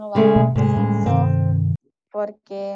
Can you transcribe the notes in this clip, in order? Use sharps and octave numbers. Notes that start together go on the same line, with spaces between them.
C#3 G#3 A3
B2
D2 G#2 C3 G#3
A2 G3 C#4
G2 C3 D#3 C4